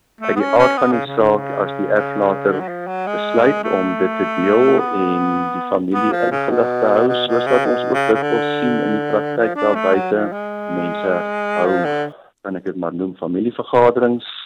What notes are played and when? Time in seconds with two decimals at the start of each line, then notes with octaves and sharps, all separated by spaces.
0.21 A3
0.36 B3
0.40 C#4
0.58 C#4
0.78 B3
0.92 C#3
1.06 C#3
1.20 D3
1.34 C#3
1.64 C#3
1.93 C#3
2.50 D3
2.60 F#3
2.68 F3
2.87 F#3
3.07 G#3
3.64 A3
4.79 B3
5.93 B3
6.12 F3
6.31 C#3
6.50 B2
7.08 B2
7.27 B2
7.46 C#3
7.65 B2
7.94 C#3
8.12 C#3
8.22 D3
9.37 F3
9.56 D4
9.75 A3
9.94 F#3
10.13 F3
10.32 G#3
11.65 F3
11.85 D3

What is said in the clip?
uit die aard van die saak as die erflater besluit om dit te deel en die familie ingelig te hou soos wat ons ook dikwels sien in die praktyk daar buite mense hou kan ek dit maar noem familievergaderings